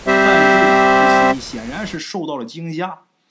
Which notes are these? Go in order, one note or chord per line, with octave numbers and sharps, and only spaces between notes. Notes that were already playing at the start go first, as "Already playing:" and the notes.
G3 C4 G4 C5 E5